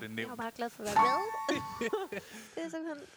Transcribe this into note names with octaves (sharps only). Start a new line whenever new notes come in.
A5 C#6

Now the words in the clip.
det Jeg var bare glad for at være med. det er simpelthen...